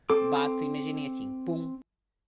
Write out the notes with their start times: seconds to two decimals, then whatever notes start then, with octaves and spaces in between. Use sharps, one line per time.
0.10 C4 A4 D6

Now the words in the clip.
Bate, imaginem assim, pum,